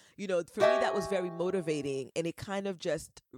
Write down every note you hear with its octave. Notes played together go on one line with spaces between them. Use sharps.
F#4 G4 D#5 E5 G#5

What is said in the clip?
you know, for me, that was very motivating. And it kind of just